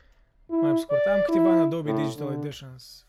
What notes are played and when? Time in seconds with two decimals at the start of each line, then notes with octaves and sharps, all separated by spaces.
0.50 E4
0.90 D5
1.28 E4
1.86 A2
2.16 D3